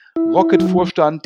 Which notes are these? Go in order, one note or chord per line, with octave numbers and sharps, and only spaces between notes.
E4
E4
F#3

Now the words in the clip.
Rocket-Vorstand,